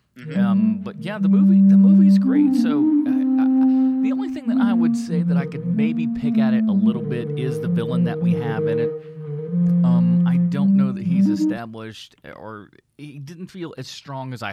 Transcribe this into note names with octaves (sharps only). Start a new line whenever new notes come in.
D#3
G3
G3
A3
D#3
G3
C4
D4
C4
A#3
D4
D#4
D4
C4
A#3
C4
A#3
F3
F3
D#3
D#3
F3
A3
A#3
A#3
A3
G3
A3
D#3
D3
D#3
D3
D#3
F3
D#3
F3
D#3
F3
D#3
D3
D#3
D#3
D3
D#3
F3
F3
G3
F3
G3
D#4
D#4